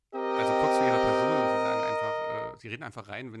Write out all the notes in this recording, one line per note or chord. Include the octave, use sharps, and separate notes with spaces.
C4 G4 A#4 D#5